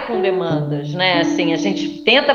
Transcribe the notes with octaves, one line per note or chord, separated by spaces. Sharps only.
F#4
D3
D4 E4